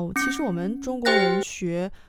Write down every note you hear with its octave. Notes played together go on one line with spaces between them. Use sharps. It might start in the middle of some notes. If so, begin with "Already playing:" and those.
C#4 C#7
G4 C5 G5 F#6 A#6